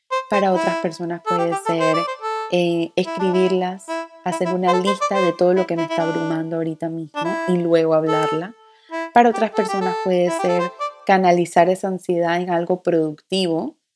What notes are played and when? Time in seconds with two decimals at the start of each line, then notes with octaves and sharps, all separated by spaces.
0.12 C5
0.33 C5
0.54 E4
1.27 A4
1.38 G4
1.52 G4
1.66 A4
1.80 C5
1.94 D5
2.07 C5
2.22 A4
3.05 E4
3.19 D4
3.33 E4
3.89 E4
4.31 E4
4.46 E4
4.68 C5
4.73 A4
4.87 C5
5.01 D5
5.14 C5
5.56 E4
5.78 E4
5.90 E4
5.98 D4
7.16 D4
7.25 E4
8.09 A4
8.92 E4
9.34 G4
9.54 A4
9.69 G4
9.81 A4
10.28 E4
10.39 G4
10.49 A4
10.59 C5
10.80 D5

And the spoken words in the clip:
para otras personas puede ser eh, escribirlas, hacer una lista de todo lo que me está abrumando ahorita mismo y luego hablarla. Para otras personas puede ser canalizar esa ansiedad en algo productivo,